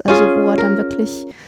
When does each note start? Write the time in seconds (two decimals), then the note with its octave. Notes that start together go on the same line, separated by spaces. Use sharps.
0.08 C#4 F4 G#4
0.58 A#4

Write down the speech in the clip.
Also wo er dann wirklich